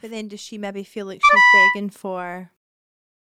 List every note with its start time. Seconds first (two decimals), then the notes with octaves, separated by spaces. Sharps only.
1.24 D6
1.30 D5
1.36 B5